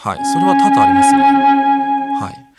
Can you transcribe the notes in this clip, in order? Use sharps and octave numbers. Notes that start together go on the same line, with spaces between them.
C#4 G#5